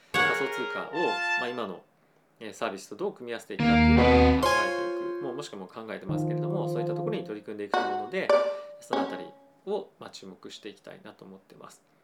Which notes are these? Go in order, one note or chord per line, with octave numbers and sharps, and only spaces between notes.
G#4 A#4 C#5 F#5
F4 A5
D#2 A#3
B2 C4 B4
F4 C5 C#5 G#5 C6
D#3 F3
F#4
D5
C#4